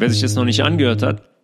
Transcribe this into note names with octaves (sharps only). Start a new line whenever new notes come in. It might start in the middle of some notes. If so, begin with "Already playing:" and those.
G#2